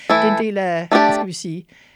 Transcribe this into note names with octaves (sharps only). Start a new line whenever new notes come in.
E3 A3 E4
A3 D4 G4 D5